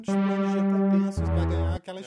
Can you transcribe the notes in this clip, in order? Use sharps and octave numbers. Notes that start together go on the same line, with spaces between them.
G3
E2